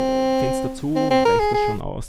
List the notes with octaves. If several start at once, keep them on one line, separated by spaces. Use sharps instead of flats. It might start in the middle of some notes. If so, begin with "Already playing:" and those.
Already playing: C4
C4
C4
A#4
G#4
G#4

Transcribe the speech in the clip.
Fenster zu, reicht das schon aus?